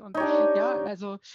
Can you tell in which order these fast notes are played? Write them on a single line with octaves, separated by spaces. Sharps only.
D#4 C#5 G4 D4